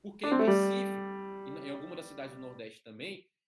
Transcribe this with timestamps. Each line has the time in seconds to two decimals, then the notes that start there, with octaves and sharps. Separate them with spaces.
0.23 D4
0.32 C4
0.39 A3
0.47 G3